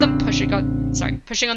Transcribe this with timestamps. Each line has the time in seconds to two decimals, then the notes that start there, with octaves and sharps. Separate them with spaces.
0.01 A1 C#3 C4 D4